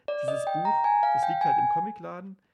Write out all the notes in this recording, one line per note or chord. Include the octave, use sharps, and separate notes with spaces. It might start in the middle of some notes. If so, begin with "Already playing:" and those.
D5
D#5
G5
A#5
G#5
F5
G5
G#5